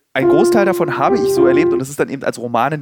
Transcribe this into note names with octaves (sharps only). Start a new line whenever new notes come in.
F4
G4
F4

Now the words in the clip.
ein Großteil davon habe ich so erlebt und es ist dann eben als Roman in